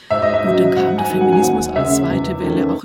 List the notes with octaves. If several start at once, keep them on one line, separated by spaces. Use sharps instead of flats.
G#2 E5
D#5
E5
F#3 C#4
G#2 F#5
G#5
D#3 F#3 C#4
F#5
G#5
D#2 F#5
C#3 G#3 C#4 E5
E2
D#3 A3 C#4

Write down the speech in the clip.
Gut, dann kam der Feminismus als zweite Welle, auch